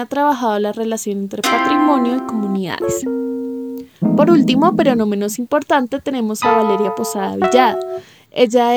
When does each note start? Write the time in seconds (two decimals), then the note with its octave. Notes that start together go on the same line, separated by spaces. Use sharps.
1.44 C4 E4 F4 G4
2.80 F4 A4 C#5
3.02 C4 A#4
4.02 E3 F3 G#3 A3 B3 D#4
6.42 A4 F5 A5 B5 D#6
7.42 F#4 E5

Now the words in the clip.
ha trabajado la relación entre patrimonio y comunidades. Por último, pero no menos importante, tenemos a Valeria Posada Villada. Ella